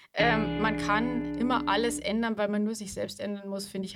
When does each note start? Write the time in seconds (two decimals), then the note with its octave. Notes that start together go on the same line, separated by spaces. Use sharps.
0.20 C2 E3 D4 G#4